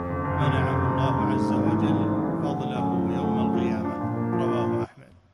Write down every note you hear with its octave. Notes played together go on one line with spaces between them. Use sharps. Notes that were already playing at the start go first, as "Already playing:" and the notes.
Already playing: F2
F#1
F#1
C3
F2
F#1
F#1
C3
G#2
A3
G#1
E3
G#2
A3
G#1
E3
D3
A3
F#2
F3
D3
A3
F#2
F3
F3
D4
A#2
A#3
F3
D4
A#2